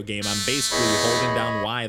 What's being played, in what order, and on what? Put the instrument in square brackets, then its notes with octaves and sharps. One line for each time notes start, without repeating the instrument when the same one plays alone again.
[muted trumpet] A3
[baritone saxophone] E2 [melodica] C#5 D#5 B5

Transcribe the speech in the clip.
game i'm basically holding down y